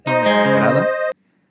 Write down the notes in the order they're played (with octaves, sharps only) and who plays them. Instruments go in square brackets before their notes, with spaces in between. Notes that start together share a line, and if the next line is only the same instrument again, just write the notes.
[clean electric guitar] D#4 [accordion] C5 D#5
[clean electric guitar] G#3
C#3